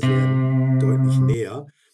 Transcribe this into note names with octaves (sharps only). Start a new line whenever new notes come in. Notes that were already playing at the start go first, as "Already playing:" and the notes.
C3